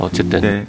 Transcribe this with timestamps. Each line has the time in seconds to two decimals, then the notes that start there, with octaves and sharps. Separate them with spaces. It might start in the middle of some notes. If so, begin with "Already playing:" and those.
0.12 F#2 F3 A#3 C#4 F4